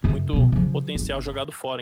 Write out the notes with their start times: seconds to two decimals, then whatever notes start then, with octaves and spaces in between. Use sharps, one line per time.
0.04 F#2 C#3
0.33 B2 B3
0.52 C#3 F3
0.95 G1